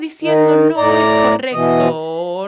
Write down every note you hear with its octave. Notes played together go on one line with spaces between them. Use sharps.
D#3 D#4
A2 D5 A#5
B2 E3 D#5